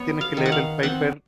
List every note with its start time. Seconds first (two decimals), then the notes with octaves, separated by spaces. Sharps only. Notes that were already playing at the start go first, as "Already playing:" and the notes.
Already playing: B3 C#5
0.21 F5
0.37 D#3
0.46 F#5
0.52 F5
0.83 C4 F#5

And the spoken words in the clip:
tienes que leer el paper